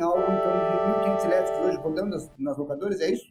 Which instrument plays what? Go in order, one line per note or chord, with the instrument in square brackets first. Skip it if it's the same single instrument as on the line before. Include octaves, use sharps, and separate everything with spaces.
[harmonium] G4 A4 D5 E5